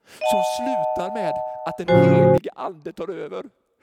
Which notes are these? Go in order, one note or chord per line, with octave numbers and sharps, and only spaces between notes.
D#5 F#5 A5
A2 C#3 F3 F#4 C5 G#5